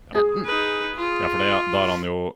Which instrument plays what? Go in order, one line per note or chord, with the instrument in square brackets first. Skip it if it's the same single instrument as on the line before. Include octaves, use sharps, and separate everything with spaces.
[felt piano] G#4
[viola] D#4 B4
F4